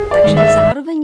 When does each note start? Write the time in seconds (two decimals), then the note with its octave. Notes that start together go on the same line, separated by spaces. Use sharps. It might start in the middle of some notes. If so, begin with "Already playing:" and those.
Already playing: G1 G#4
0.11 D5
0.24 G2 D#3 G#3
0.37 E5